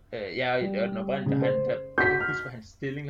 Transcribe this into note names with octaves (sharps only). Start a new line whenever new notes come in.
G3
C#3
C5
F#4 G6 B6
F6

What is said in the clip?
Øh, ja, og den oprindelige, der, han, der, jeg kan ikke huske, hvad hans stilling